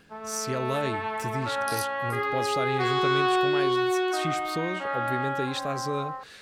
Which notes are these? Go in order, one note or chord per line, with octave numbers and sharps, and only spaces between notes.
A3
C#4
G#4
F#4
D#4
C#4
C4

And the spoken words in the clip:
se a lei te diz que, tens, que não te podes estar em ajuntamentos com mais de, de X pessoas, obviamente aí estás a.